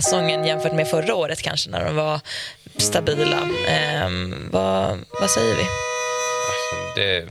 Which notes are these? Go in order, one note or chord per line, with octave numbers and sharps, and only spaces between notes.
F#4 D#5 G5
G#2
F4
B4
B4 D#5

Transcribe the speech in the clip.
säsongen jämfört med förra året kanske när de var stabila. Ehm, vad, vad säger vi? Alltså det,